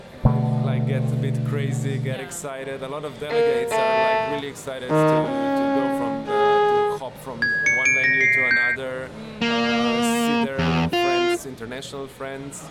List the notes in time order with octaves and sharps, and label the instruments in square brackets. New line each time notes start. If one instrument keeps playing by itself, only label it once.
[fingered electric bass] B2 D3 A3
[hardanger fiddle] A#3
A3
[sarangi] D#3
C#4
G#4
[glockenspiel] G#6
C#7
D7
A#6
C7
G6
[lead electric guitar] A#3
E2
F4